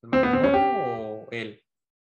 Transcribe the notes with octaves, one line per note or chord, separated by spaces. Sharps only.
C4
B3
C4
C#4
G4